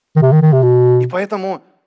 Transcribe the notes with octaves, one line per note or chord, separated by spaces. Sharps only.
D#3
C3
D#3
D#3
C3
B2